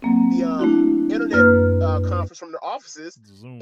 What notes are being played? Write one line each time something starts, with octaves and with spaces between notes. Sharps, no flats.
F#3 A#3 C4
A3 D4 E4 F#4
F#2 A#3 B4 F6